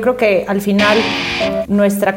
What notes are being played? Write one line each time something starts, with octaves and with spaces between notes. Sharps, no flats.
F#2 A#2 C#4
G3 E5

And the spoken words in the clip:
creo que al final nuestra